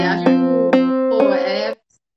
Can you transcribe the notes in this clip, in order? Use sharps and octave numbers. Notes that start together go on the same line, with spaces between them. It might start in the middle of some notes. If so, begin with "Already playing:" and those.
Already playing: F3
C4
C4
C#4